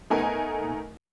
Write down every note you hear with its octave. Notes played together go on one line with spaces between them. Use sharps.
A3 B3 D#4 A#4 G#5